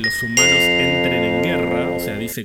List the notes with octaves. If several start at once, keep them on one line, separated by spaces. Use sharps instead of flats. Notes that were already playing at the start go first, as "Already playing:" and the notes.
A#6
F2 C7 F7